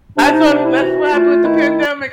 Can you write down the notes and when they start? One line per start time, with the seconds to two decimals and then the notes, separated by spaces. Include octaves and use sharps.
0.17 C3 D4
0.32 D#4
0.49 C3 D4
0.64 E4
0.80 E3 F#4
1.12 A3 F4
1.44 D#3 E4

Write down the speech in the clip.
I thought that's what happened with the pandemic.